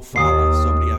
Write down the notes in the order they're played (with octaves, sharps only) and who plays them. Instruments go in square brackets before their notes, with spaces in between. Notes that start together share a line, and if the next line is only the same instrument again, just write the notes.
[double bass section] D#2 [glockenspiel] D#6 C7